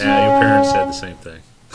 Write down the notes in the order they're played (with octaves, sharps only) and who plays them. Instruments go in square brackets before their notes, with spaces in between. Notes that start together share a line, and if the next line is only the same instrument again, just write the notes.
[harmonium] C#4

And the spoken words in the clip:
Yeah, your parents said the same thing.